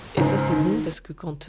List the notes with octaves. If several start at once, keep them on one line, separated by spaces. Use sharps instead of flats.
C#2 G#2 C4
D#3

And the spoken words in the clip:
Et ça, c'est bon parce que quand.